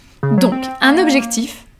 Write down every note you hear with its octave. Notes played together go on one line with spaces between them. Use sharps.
C#3
F#3
C4
A#3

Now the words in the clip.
Donc, un objectif,